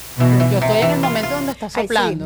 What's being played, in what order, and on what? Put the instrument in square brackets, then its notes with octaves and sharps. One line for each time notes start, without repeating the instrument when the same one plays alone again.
[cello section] B2 [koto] E3
[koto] E3
C3
E3
F4
F4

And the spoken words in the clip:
Yo estoy en el momento donde Ay, sí, soplando.